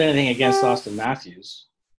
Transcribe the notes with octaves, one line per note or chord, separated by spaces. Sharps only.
G4